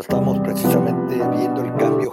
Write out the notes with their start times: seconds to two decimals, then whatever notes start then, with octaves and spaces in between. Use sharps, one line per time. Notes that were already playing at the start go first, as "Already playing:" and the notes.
0.09 E2 C3 G3
0.64 C3 F3 B3 E4 B4
1.20 B2 B3 D4
1.75 D3 A3 E4 G4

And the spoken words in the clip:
estamos precisamente viendo el cambio